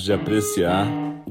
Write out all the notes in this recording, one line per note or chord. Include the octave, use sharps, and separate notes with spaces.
D3 E3 C#4
G#4
D#3 D4 D#5 A#5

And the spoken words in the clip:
de apreciar o